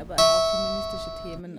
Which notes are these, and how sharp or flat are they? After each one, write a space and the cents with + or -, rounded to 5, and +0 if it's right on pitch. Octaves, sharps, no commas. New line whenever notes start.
E5 -15 C#6 +0